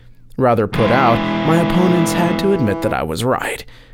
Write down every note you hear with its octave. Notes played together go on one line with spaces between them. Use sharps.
E2 E3 G#3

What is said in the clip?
Rather put out, my opponents had to admit that I was right.